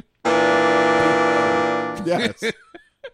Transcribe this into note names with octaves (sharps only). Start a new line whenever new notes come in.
A#2 E3 D4